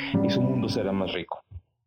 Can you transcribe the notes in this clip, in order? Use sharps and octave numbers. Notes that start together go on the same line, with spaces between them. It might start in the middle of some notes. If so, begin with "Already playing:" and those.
Already playing: C#3
C#3 G3 B3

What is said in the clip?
y su mundo será más rico.